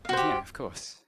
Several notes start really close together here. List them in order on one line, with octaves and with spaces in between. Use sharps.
F5 F#4 C5 G4